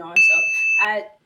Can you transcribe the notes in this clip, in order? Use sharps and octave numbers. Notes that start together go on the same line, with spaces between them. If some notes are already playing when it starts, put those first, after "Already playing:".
E7